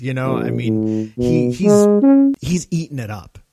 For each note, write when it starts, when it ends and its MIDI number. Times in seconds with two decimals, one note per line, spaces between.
0.25 0.57 34
0.64 1.01 45
1.18 1.49 47
1.63 1.97 56
2.01 2.30 61